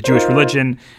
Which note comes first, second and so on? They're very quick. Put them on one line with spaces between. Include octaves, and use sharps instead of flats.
C5 A#4 D#4 F4